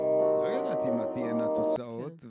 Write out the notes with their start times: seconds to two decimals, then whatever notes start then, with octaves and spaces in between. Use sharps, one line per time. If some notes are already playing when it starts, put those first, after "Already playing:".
Already playing: C3 D#3 G3
0.19 A3 C4 F#4
0.53 F#3 C4 D#4 G4
0.86 A2 F#3 A3
1.20 D#3 G3 A#3
1.54 A2 F#3 A#3 D#4